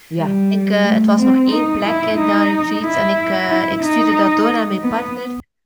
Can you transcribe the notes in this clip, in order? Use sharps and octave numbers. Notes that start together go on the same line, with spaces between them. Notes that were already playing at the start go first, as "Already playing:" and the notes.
G3
A3
C4
D#4
E4
D#4
E4
E4
D#4
B3